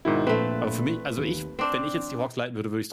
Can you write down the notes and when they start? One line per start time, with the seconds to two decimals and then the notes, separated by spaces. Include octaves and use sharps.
0.05 G#2 B2 D#3 D4 E4
0.27 A#1 A#2 A3 C4 B4
1.17 D#2
1.59 C4 D4 C5 C6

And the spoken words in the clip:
Aber für mich, also ich, wenn ich jetzt die Hawks leiten würde, würde ich es